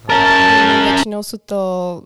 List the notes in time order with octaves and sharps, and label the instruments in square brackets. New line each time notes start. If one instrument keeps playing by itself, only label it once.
[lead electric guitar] C#4 A#4 [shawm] A5